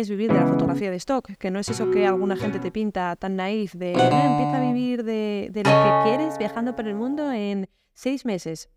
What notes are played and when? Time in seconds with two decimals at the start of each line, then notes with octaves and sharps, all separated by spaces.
0.29 C#3 E3 G#3 B3 E4
1.68 B2 F#3
2.39 B2 B3 C#4
3.95 B1 C3 F#5
4.11 D3
5.65 C#3 A4 C#5 D#5 G#5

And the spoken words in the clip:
es vivir de la fotografía de stock, que no es eso que alguna gente te pinta tan naif de, no, empieza a vivir de, de lo que quieres viajando por el mundo en seis meses.